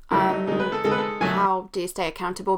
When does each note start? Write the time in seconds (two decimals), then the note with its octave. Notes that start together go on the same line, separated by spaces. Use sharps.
0.11 D#3 F#3 A3 E4
0.29 D#4
0.47 D#3 G#3 D#4
0.60 B4
0.72 A4
0.84 D#3 G#3 A4
0.91 B4
0.98 A4
1.21 D#3 F#3 A3 G#5